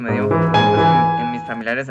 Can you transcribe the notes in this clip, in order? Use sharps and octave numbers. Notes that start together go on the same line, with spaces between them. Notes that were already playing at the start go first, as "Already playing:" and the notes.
G#2
E3
G#2 G#5
E3